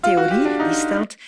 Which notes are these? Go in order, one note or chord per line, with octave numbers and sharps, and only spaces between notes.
F4
F#4
G4
D4
D#4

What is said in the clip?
theorie die stelt